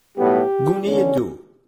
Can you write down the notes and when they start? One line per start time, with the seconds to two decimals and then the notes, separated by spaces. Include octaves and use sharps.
0.16 B1 A2 G3 B3 G4
0.86 E2 D3 C#4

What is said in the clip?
گونه دو